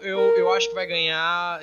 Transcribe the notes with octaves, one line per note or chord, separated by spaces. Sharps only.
A#4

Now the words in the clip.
Eu, eu acho que vai ganhar.